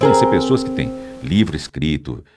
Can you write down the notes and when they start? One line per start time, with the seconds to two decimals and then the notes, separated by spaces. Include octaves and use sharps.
0.01 C4 G#4 A#4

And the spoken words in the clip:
conhecer pessoas que têm livro escrito,